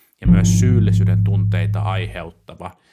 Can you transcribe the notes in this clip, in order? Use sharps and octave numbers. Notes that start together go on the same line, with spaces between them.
G#1 F3